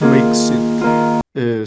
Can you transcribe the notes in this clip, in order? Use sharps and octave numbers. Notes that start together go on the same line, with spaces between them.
D#3 A#3 F4 G#4
D#3 A#3 F4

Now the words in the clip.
makes it uh,